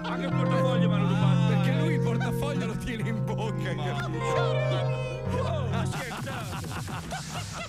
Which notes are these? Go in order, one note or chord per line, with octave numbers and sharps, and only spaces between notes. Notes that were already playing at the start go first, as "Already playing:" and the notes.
Already playing: F3 D#4
F4
C3 C4
C4
C#4
F3
C3
A#3
A#3
F#3 F#4
C3
G#3
G#3
A#4
C5
C#5
C3 D#5
C3
F#2
F#3